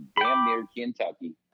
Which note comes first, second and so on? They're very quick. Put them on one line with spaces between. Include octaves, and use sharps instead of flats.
B5 G5 D6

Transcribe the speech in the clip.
damn near Kentucky